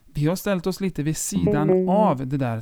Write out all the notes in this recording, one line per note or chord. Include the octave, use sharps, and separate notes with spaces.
F2
G#3
G3
F#3